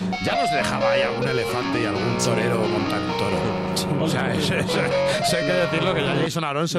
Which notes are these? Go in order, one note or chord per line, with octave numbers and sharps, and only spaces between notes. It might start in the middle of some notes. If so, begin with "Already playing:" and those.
Already playing: G#2 F#3
F#5
D#5
F5
B2 G#3 D#5
C#5
A#4
B4
A#4
F#4
C#4
D#4
B2 F#3 F#4
F4
C#4
D#4
A#4
G#2 D#3 F#3
F#2 C#3 B4
C#5
D#5
F5
D#5
C#3 F3